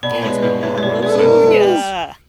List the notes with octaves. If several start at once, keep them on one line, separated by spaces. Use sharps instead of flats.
B2 D5
G#3 B3 E4 C#5
B2 B4
G#3 B3 E4 C#5
C#5
B2 D5
G#3 B3 E4 D5
B2
G#3 B3 E4